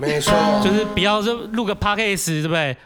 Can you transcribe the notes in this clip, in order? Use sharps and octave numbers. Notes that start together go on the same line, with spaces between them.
G#3 C4